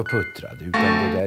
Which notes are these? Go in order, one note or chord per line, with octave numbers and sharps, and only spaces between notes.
F#6 C7
D2 A3 F5 C#6 A6 A#6